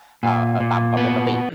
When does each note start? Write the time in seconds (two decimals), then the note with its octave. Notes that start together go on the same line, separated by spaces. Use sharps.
0.23 A#2
0.60 A#2
0.97 B3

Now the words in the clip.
เอ่อเอ่อต่ำกว่าปกติ